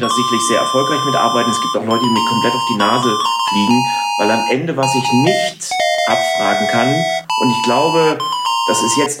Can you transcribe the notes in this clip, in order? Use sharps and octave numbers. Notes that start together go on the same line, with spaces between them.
C#6
C6 D6
C6
B5
A#5 C6
B5 C#6
C6 D6
C#6
A#5 C6
C6
A5 B5
G#5 A#5
G#5 A#5
G#5 A#5
D#5 F5
F#5
D#5 F5
F5
E5 F#5
A5 B5
C6
B5
A#5 C6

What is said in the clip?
da sicherlich sehr erfolgreich mitarbeiten. Es gibt auch Leute, die mich komplett auf die Nase fliegen, weil am Ende, was ich nicht abfragen kann, und ich glaube, das ist jetzt